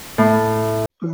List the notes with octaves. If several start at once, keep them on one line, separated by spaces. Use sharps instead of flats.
A2